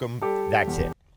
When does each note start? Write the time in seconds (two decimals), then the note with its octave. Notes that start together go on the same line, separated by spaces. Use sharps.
0.22 G3 G4 A4
0.68 E2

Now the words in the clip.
them, that's it.